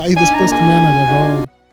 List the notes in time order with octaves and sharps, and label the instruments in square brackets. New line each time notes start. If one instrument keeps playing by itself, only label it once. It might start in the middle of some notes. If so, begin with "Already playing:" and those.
[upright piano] D4 [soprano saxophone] G#5
[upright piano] D#4
[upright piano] A#3 D4 [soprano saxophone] A#5
[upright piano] F4 G#4 [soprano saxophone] G#5
[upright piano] F#4
G#4
D#4 F#4
D4 F4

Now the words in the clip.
Ay, después que me han agarrado